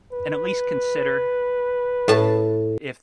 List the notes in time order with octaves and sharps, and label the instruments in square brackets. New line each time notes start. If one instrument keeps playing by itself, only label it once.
[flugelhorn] B4
[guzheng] A2 A5